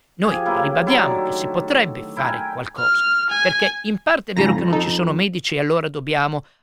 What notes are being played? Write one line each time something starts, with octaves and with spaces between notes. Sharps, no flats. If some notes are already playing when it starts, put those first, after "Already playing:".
F3 G4 G#4 G#5
C#3 A3 A#3 E4
D3 D#3 F#3 E4
E4 A#4 G5 G#5
F6
G#5
F2 G#2 C#3 A#5 A#6
F2
D#4 A4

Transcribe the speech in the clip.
Noi ribadiamo che si potrebbe fare qualcosa, perché in parte è vero che non ci sono medici e allora dobbiamo